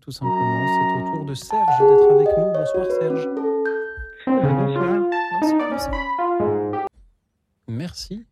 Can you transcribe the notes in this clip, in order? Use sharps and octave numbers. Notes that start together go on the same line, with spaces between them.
F#2 A#5
A5
F#5
G#4
G4
D#5
C#5
F#4
B4
C#4
A4
G6
C4
C#3
F4
A5
D#4
D5
C#4
B5
F4
G#2
G4